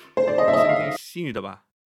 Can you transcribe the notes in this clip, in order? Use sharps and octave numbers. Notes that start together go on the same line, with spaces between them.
C5
D5
D#5
E5
D#5
E5
F5